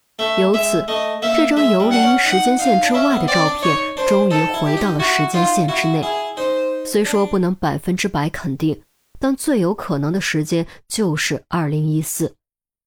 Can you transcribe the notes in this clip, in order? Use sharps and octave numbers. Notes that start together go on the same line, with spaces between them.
A3 E5
G#3 E5
A3 D#5
A#3 E5
G#3 E5
G3
D4 F#5
C#4
D#4 F#5
D#4 F5
D4
C#4 E5
B3
C4 D5
D4
D#4 C#5
D4 C5
D#4 A4
E4
G4
D#4
E4 F#4
D#4 F4
E4 F#4
E4 G#4
D#4 C5
D4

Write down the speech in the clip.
由此，这张游离于时间线之外的照片终于回到了时间线之内。虽说不能百分之百肯定。但最有可能的时间就是二零一四。